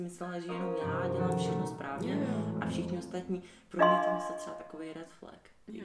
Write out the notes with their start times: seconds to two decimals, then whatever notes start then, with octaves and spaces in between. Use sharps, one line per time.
0.23 G#6
0.48 C4 C#4 A#4 D#5 F5
0.80 G2 C3 F3 C4 C#4 G4
1.16 D#3 F#4 A4
1.45 A#2 D#3 A3
1.91 A2 E3 F#3 G#3 A3
2.56 F2
3.79 D4 F4 D#5 F5 G#5 C6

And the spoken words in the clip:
myslela, že jenom já dělám všechno správně Jo, jo. a všichni ostatní, pro mě je to třeba takový red flag, Jo.